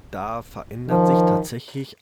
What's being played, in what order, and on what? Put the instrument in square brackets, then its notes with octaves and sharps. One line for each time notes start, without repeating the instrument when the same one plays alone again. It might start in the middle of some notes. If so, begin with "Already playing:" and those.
[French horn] D#3 [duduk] F3